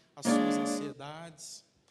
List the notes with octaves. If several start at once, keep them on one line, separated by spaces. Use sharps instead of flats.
G#3 A#3 D4 C#5 D5